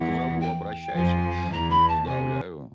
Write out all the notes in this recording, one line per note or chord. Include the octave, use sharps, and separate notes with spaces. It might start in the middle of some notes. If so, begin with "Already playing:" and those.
Already playing: E2 E3 F#5
G5
F2 F3 G#5
E2 E3 A#5
B5
A5
C3 G#5